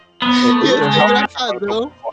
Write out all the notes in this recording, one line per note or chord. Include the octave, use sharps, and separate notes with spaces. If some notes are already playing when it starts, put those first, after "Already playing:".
B3
A3
G#3